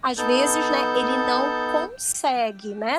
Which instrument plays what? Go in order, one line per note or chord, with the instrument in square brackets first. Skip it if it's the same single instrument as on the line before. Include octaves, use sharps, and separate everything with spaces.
[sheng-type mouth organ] B3 D#4 A4 A5 G6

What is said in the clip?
Às vezes, né? Ele não consegue, né?